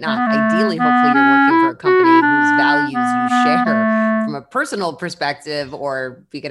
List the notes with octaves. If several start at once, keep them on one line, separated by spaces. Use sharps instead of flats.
A3
B3
A3
B3
C#4
E4
F#4
E4
D4
B3
B3
A3